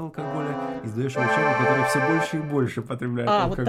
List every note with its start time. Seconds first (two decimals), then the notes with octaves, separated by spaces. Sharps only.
0.16 C#3 E3 C4
1.16 A3 A4 C5 D5 G5